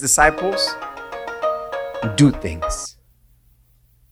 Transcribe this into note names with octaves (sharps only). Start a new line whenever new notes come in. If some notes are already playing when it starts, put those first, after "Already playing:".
D#3 D#5
C#5
D#3 C#5
A#4
C#3 G#4
A#4
A#3 C#5
A#4
A#3 D#5
A#3 C#5
C#5
D#3 A#4
D#3
C#3 D#5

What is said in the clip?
disciples do things.